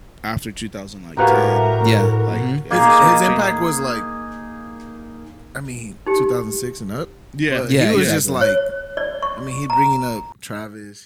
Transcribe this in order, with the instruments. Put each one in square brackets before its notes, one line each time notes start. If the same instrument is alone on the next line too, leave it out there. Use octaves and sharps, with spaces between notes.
[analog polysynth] A2 [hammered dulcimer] F#4 A#5 [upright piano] G4 B4 F5 [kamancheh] A#4
[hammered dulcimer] A#3 D#4 G#4
[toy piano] D#4 G4
C#5
D5
C#6
A#5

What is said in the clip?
after 2000, like 10. Yeah. Like Mhm. yeah, His, his impact was like, I mean, 2006 and up. Yeah. But Yeah, he was just exactly. like, I mean, he's bringing up Travis.